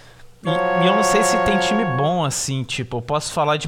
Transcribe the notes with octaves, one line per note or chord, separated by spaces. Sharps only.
F3 F#3 C#5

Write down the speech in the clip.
e, e, eu não sei se tem time bom assim, tipo, eu posso falar de,